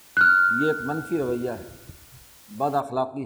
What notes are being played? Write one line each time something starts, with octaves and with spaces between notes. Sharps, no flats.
F6 F#6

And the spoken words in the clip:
یہ ایک منفی رویہ ہے، بد اخلاقی